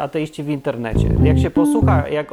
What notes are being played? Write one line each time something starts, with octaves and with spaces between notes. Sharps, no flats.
D#1 A1
E2 C3 C4
D4
F2 C3